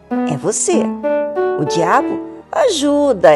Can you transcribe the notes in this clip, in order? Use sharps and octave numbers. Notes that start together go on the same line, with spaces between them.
B3
A3
D4
F#4
A4
E4